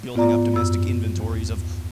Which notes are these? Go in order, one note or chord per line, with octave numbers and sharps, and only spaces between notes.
G#2 B3 F4 D5 A#5
F#2 E6
D#2